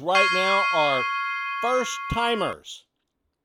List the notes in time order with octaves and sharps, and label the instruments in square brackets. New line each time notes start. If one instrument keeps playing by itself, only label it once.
[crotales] C#6 F6 G#6 C7 D#7 G7